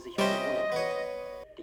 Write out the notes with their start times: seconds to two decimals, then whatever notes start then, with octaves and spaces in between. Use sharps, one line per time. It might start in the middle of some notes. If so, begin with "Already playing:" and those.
0.18 C3 G3 C#4 C5 D#5 G5
0.72 B3 C#5